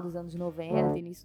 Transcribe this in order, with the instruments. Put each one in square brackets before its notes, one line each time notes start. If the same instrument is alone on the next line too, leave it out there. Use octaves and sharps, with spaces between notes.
[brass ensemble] D2